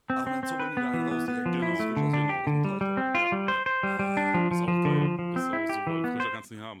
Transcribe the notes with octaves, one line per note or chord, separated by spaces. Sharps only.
C4
C4
C4
B4
B3
E3
B3
B3
F3
E4
A3
D3
D4
G4
D3
G3
G3
C4
F4
G3
C5
C5
G3
G3
D4
F3
F3
F3
D3
F3
F3
C4
E4
G4
E3
B3
C5